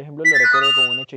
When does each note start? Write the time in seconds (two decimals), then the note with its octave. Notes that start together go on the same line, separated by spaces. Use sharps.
0.25 B6
0.34 A6
0.44 F#6
0.53 D#6
0.62 F7